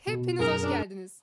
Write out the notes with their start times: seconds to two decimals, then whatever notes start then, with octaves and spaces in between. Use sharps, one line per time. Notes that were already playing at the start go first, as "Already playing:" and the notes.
0.07 B2
0.40 F#2 G#4 A#4
0.64 D4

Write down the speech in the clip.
hepiniz hoş geldiniz.